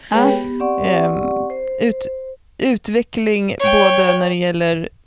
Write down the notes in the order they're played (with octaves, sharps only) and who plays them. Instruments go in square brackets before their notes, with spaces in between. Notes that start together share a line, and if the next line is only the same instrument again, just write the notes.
[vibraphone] G#3 G#4 B4 C#5 G5
B3 G4
C4 G4 D5 F#5 C#6
C5
[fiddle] C#5 G5